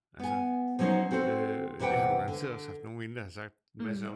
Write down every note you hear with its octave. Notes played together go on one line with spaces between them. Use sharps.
B3 G#5
F3 F#3 A#3 C#4 D#4 C5
C4 F#4 A4 B4 C5
E2 C3 E3 B4 F#5 G5
D3